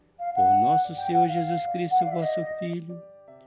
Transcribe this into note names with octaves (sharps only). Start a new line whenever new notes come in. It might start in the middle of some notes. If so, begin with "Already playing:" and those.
F5
F#5
G5
F#5
F5
F#5
F5
E5
D#5